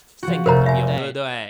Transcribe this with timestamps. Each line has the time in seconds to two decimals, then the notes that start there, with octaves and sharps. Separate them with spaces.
0.23 F3 F#4
0.46 F1 A#4 C5 A#5
0.66 E5 G#5